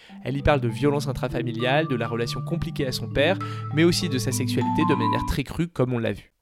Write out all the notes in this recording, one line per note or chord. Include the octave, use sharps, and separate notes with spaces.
G3
B2
A3
D3
E4
D3 D6
A3
D6
D3
G3
A2
D4
A2 E6
G3
A2
B3
F#3 A5
C6
D4 B5